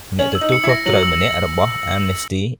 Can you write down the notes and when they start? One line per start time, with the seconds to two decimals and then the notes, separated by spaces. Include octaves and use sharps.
0.19 C#4 F#7
0.35 E6
0.41 D#4
0.52 C#7
0.64 E4
0.69 A#6
0.86 F#3 F#7
1.03 E6